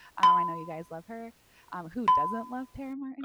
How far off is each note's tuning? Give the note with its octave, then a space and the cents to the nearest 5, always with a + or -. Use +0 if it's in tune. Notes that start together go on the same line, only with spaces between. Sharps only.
B5 +40
B5 +40